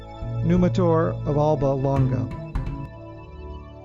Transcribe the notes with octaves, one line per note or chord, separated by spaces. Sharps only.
A#2
A#2
C3
D#3
C3
C#3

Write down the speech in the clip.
Numitor of Alba Longa.